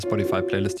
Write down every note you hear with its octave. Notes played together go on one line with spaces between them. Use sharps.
F4 C#5
F4
F#4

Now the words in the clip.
Spotify-Playlist,